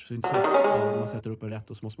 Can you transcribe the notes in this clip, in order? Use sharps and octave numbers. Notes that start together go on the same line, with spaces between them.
F#3
G3
D#3
C#4
G#3